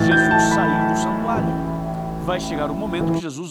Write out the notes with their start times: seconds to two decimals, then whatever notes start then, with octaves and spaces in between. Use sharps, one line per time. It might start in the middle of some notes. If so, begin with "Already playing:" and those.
Already playing: B1 A2 E3 A6
0.12 G6
0.31 A5
0.51 B5
1.34 A1 A2 E3
3.01 E3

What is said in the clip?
Jesus sair do santuário vai chegar o momento que Jesus